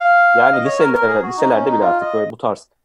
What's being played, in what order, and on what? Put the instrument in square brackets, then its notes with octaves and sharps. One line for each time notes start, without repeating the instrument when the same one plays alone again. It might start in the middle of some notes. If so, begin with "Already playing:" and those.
Already playing: [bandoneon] F5
D#5
C#5
A#4
A#4
G#4
F#4
D#4
C#4
D#4
F4
D#5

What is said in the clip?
Yani liseler, liselerde bile artık böyle bu tarz